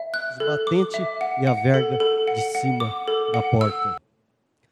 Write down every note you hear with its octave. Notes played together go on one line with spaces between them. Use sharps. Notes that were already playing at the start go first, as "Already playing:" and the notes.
Already playing: E5
F#6
A4
D6
E5
F#5
F#5
A4
A4
F#5
F#5
D6
A4
F#5
E6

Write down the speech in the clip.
os batentes e a verga de cima da porta.